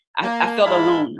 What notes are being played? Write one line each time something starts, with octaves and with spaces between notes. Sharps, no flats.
A#3
G#2 G#3 E4 F5 A5 B5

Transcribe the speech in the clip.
I, I, felt alone.